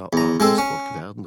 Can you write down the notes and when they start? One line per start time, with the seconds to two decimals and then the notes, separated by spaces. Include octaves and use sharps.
0.13 E2 A#5
0.40 G#3 C4 A4
0.58 C#4